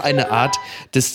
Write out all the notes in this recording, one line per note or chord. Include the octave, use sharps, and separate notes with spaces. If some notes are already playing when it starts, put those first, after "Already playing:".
C5
F#5
G#4
G5
B5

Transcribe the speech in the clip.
eine Art des